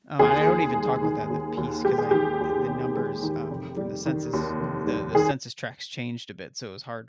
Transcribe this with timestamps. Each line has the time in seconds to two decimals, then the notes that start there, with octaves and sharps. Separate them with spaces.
0.19 D#2 G#4
0.47 D#2
0.74 G#3
1.02 D#3
1.30 D#2
1.57 D#2
1.85 G#3 G4
1.98 G#4
2.11 D#3 G4
2.40 D#2
2.68 D#2
2.95 G#3
3.23 D#3
3.51 F1
3.77 G3
4.06 D#3
4.33 D#2
4.60 F1
4.87 G3
5.15 D#3 G#4